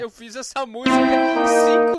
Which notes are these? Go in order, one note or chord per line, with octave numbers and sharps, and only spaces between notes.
C4 E4 G5
A#3 D#4